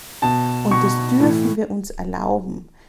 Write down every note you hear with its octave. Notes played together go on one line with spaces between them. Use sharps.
B2 A5
B2 C#6
A2 E3